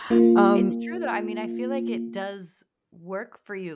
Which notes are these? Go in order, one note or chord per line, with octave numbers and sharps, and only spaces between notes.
A#3 F4